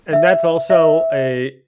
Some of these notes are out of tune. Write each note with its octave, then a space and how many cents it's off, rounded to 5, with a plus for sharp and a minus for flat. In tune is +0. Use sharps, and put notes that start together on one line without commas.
E5 +5
E5 -15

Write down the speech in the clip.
and that's also a